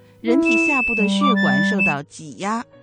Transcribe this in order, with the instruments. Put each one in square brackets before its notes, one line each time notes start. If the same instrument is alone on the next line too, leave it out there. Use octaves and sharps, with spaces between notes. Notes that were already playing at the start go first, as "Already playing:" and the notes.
[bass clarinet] E4
[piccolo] E7
[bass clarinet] G3
[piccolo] D6
A6
E7